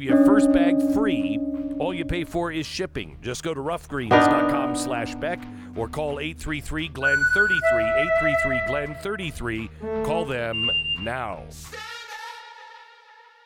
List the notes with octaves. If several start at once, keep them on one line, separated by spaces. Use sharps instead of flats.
C#4 D4 C#5 D#5
B3 D4 D#4 A#4
F#6
E5
A3
F7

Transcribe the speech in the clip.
you a first bag free. All you pay for is shipping. Just go to roughgreens.com slash Beck or call 833-GLEN-33, 833-GLEN-33 Call them now.